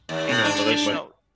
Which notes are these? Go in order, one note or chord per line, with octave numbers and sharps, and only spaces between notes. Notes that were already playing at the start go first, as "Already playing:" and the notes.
D#2
A2
D4